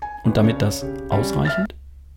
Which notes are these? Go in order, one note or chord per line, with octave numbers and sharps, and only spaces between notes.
G#5
G#1 B4
C#3 D4 C#5
C#3 G4
G3 C#4
E5 F6 A6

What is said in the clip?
und damit das ausreichend?